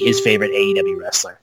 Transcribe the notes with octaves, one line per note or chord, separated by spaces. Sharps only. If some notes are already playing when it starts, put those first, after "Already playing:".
Already playing: G4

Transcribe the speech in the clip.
his favorite AEW wrestler.